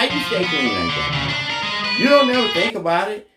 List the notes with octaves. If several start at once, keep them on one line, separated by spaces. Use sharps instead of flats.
F3
B3
D5
D3
C#3
D4
A#4
G#3
B4
G#4
D4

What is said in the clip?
How you stay clean like that, man? You don't ever think about it.